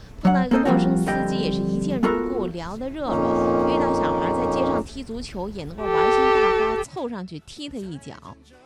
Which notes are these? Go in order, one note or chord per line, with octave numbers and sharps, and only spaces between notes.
F#3 F#5
A#3 C4 A4 C5 D#5
F3 G3 A#3 C4 F4 F#4
F2 D3 G3 D#5 G5
G#3 B3 F4 F#4 A4 A#4
F2 A#2 A#3 C#4 D#4
G4 A4